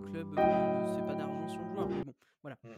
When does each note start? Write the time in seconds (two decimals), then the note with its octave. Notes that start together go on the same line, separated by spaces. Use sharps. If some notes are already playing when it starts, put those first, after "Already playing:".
Already playing: G2
0.37 A2 F#3 D#5 G5
1.77 A#2 G3